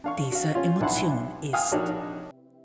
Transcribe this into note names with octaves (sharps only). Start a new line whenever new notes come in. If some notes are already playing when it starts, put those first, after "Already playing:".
D4 F5 C#6
F#4 F5
C#4 F4
B1 D4 E4 F#5 A5 C6
F5 G5 G#5 D#6 F6
A#1 D4 D#4 F#4 C#5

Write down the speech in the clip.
dieser Emotion ist.